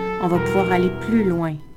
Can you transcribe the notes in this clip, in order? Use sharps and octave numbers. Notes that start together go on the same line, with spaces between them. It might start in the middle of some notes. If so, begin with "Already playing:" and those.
Already playing: F#3 C#4 A4
E2 B2 G3 A#4
A#4